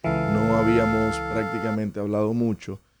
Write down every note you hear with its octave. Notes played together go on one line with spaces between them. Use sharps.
C#2 E3 A4 F5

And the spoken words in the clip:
no habíamos prácticamente hablado mucho,